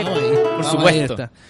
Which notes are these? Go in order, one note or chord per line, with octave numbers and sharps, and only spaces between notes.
B2 A3 G#4
A4
F#4
B2 A3 E4
B2 A3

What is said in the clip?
Vamos a ir, Por vamos a ir, supuesto.